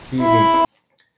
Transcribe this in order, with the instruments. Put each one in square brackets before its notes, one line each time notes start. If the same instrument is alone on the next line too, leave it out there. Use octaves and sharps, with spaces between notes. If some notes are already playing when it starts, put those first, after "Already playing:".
[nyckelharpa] E4